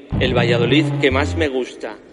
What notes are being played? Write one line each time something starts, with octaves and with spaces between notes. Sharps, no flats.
G#1 C#2 G2
A#2 D3 F3 F#3
C#3 D4
F2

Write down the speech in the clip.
el Valladolid que más me gusta.